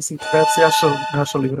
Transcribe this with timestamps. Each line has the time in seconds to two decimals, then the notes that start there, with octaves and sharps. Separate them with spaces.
0.21 D#5 A5 F#6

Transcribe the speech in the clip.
Se tiver, você achou, achou o livro